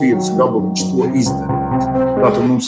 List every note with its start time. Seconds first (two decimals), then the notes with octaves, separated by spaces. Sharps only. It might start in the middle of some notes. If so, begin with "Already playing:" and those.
Already playing: D#3
0.13 F#3
0.35 D#3
0.58 F#2
0.80 F#2
1.03 C3
1.26 C#2
1.49 C#2
1.71 C3
1.95 C4
2.17 G#3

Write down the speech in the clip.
vīrusu gabaliņš to izdarīs. Tātad mums